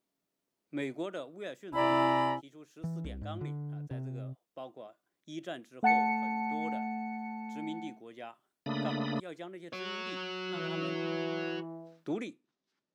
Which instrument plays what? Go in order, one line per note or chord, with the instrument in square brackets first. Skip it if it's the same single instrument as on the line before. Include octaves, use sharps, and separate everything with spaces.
[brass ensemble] C3 G#5 [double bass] E4 [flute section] D5 A#5 B5
[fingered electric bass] E3
C2
G#2
D3
C3
[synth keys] A3 F#5 A5 C#7
[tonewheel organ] C#3 A3 A#3 D4 B5 D#6
[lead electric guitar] F#4 C#5
[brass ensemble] E3